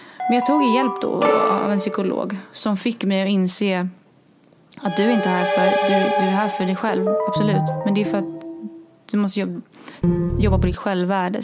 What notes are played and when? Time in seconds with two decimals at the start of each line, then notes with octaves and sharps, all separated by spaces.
0.20 F#5
0.42 B5
0.60 G4
0.83 D6
1.22 A4 D5
4.86 G#4 D5 G5 G#5
6.89 A4
7.07 D#5
7.20 B5
7.36 D#3
7.53 G5
7.68 C5
7.81 A#5
8.05 E4
10.03 F3
10.30 D#1